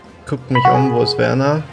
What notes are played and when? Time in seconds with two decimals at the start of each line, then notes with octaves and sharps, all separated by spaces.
0.55 B5
0.65 F#4
0.74 G#4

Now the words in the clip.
guck mich um, wo ist Werner?